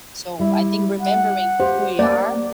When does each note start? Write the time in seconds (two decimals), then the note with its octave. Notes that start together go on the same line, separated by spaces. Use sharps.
0.40 G3 E4
1.01 F#5
1.60 G4 C5 F5
1.99 A#3 D5